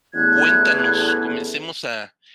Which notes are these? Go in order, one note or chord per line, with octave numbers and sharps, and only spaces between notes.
A1 E2 F#6 G#6